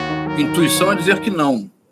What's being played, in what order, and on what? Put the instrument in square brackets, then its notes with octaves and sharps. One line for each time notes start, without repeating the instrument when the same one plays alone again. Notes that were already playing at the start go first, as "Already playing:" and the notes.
Already playing: [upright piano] D#2 [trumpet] F#4
[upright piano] D#3
[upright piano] F#3 [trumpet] A#4
[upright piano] D#3
[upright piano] F#3 [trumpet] C#5
[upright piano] D#2
[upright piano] F#3 [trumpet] A#4
[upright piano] D#3